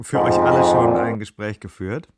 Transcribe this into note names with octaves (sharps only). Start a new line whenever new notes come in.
F2 G#2
A#2